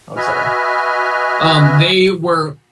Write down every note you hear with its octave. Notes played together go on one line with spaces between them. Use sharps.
F#4 B4 D#5 E5 G#5 F6